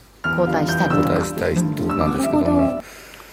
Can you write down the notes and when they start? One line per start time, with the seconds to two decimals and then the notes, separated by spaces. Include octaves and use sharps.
0.24 E2 F6
0.47 D3 G3 D4 F4
0.68 E2 G6
0.90 D3 G3 D4 F4 E6
1.12 G2
1.34 D3 F3 A3
1.57 G2
1.79 D3 F3 A3
1.89 E6
2.01 G2 D6
2.22 D3 F3 C4 E5
2.45 G2 D5
2.59 E5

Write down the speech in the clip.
交代したりとか。交代したいってことなんですけども。うん。